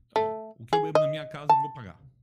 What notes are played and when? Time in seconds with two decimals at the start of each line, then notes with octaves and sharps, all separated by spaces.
0.16 A3
0.73 G#4
0.95 D#5
1.49 A5